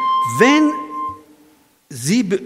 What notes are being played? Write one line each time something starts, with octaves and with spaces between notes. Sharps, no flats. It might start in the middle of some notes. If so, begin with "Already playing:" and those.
Already playing: C6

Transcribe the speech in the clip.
wenn sie,